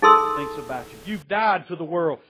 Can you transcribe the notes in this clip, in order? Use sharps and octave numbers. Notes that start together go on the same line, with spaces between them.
D#4 G#4 A4 C6 E6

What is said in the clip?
thinks about you. You've died to the world.